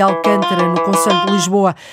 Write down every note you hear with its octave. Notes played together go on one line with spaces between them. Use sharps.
E3
E3
F4
E3
E3
E3
F4
F4